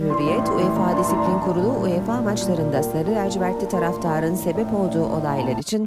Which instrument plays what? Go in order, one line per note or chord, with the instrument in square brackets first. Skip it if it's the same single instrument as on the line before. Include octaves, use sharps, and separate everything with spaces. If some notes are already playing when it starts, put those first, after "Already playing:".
Already playing: [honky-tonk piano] G3
E3 C6
A2
E3 C6
E3
A2 A#5
D4 C6
C6
E3 A#5
D4 A#5
D4
A#2
G3
G3
A#2
A#2
G3
A#2
A#3 G5
A#3
A#3 A5
G3
D4 A#5
D4
A#5
A#3 C6
A2
A2 A#5
E3
A2
A2
A2
A2
A2
A2
A#5
A#2 A5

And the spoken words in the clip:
Hürriyet. UEFA Disiplin Kurulu UEFA maçlarında sarı lacivertli taraftarın sebep olduğu olaylar için